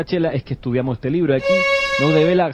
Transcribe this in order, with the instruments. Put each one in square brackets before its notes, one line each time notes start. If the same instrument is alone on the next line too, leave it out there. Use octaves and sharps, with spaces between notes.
[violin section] C#5